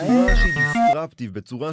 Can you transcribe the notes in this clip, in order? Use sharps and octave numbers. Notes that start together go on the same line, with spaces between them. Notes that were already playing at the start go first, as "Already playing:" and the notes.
B3
D#1 A#6
D3
A#3 F5